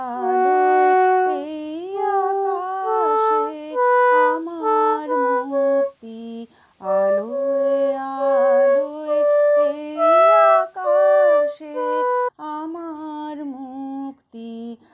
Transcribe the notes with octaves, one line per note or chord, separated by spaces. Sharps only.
F#4
G4
A4
B4
A4
B4
C#5
D5
C#5
C#5
D5
E5
D5
B4